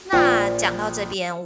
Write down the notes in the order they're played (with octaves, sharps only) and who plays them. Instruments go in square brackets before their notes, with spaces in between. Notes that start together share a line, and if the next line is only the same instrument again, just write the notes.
[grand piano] A#1 A#2 F3 G5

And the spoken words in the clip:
那讲到这边。